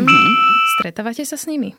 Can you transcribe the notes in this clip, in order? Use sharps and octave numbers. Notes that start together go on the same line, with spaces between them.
E6 D7 E7 F#7